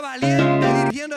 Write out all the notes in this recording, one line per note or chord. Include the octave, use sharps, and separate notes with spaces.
C#3
G#3 F4 E5
A#3 G4